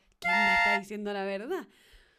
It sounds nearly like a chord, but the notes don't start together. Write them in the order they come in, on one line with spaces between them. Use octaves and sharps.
F5 A5 A#5